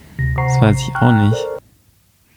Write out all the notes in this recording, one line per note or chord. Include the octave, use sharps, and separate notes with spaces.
D2 C3 A#6
C3 C5 F#5 A#5 C#6 C7
A1
G5 A#5 C#6 F6 F#6
A4 A#4 C5 D5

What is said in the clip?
das weiß ich auch nicht.